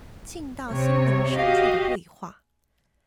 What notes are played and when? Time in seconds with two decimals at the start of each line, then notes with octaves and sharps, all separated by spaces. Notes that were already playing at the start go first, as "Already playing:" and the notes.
0.70 C3 C#5
1.34 F#4 G4 D#5 F5